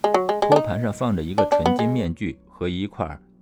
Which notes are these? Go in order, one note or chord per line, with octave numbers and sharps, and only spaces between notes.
G#3
F#3
G#3
G#3
D4
D#4
D4
D4
B3
G#3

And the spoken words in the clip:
托盘上放着一个纯金面具和一块。